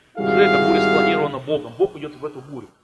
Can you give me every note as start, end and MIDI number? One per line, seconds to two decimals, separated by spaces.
0.18 1.32 32
0.18 1.32 55
0.18 1.32 64
0.18 1.32 66
0.18 1.32 68
0.18 1.32 77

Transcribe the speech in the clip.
Уже эта буря спланирована Богом. Бог идет в эту бурю.